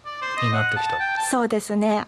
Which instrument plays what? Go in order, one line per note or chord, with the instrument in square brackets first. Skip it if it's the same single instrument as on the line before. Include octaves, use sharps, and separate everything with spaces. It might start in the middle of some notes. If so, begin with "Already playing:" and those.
[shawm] D5
C5
D#5
F#5
A5
G5
A5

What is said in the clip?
になってきた。そうですね。